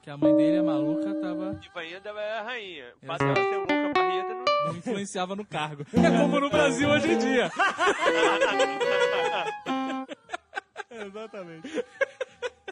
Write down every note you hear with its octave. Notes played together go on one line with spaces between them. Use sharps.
D#4 D5
C#3
G4
D4
F#4
D5
F3 A#3 C4 C#4 E4
E3 E4 A#4
A2 C3 D#3
A3 C4 A4 A#4
E4 B4
C#4 G4
B4 C#5
G#5
C4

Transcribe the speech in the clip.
Que a mãe dele, a maluca, tava. Tipo, ainda ela é a rainha. O fato dela ser louca varrida não. Não influenciava no cargo. É como no Brasil hoje em dia. Exatamente.